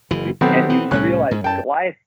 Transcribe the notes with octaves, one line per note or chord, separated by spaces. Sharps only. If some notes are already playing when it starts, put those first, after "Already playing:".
F#1 E3
B1 D#3 F#3 B3 C4
E3
C2 A2 G3 C#4 F#6
G#2
F#2 G5 A5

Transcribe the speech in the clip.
And you realize Goliath